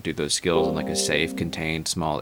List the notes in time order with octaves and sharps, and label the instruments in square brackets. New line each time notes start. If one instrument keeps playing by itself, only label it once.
[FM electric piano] G3 A#3 C4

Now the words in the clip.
do those skills in like a safe, contained, small